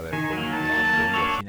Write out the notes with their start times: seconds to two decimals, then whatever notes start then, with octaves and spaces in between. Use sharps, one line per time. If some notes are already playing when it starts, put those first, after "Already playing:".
0.12 D#3 G#5
0.33 F#3 A#3
0.53 D#3 A5
0.74 F#3 A#3
0.93 A#3
1.14 D4 F#4 A4 C#5